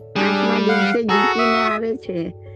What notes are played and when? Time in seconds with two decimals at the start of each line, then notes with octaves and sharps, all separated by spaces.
0.16 G3 D4 G#4
0.69 F5 F#5
1.09 F#4 G#4 A4 A#5
1.38 E5 D#6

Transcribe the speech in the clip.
આઠમા દિવસે જીતીને આવે છે